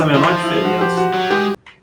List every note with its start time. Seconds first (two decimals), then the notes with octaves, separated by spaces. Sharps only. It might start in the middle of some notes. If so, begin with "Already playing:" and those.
Already playing: D4 D#4
0.15 F3 E4
0.31 F4
0.43 E4
0.48 F4
0.65 F#4
0.81 G4
0.97 F#4
1.14 F#3
1.30 G#3 G4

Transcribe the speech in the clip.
a menor diferença.